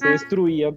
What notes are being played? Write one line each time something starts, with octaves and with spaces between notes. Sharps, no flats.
C#4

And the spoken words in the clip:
se destruían